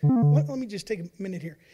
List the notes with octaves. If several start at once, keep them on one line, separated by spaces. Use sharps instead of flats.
D3
C4
A#3
D3